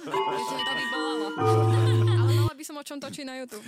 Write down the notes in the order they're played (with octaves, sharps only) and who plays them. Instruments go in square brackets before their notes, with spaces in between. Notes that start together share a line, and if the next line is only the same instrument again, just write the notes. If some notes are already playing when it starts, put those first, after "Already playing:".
[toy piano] G4 A5 [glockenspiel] B5
[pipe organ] D6 A#6 [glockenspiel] F#7
[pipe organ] D#4 A#4
[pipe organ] A2 F4 [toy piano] C#4 E4 A4